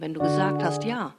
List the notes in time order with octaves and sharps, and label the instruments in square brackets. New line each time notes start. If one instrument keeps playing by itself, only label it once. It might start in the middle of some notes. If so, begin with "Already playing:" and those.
[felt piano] D3 [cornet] F#4 [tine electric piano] D5
[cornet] G#4